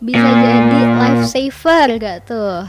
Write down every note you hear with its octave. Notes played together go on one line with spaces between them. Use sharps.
A#2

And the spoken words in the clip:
Bisa jadi life saver gak tuh?